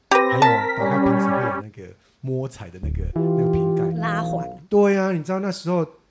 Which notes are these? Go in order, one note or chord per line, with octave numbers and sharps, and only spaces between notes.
C4 G4 B4 A#6
A#4 A5 B6
G3 C#4
D1
E3 F4 G4
B1 F5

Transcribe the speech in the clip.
还有打开瓶子会有那个摸彩的那个那个瓶盖拉环，对呀、啊，你知道那时候